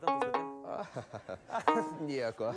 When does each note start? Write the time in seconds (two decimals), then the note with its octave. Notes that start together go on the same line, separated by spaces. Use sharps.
0.07 C#4
0.21 B3
0.34 C#3 C#4
1.68 D#3 D#4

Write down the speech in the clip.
tam puslapį? nieko.